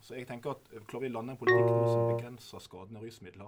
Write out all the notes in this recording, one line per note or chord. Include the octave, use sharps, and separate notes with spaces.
A#2 F#4 A#6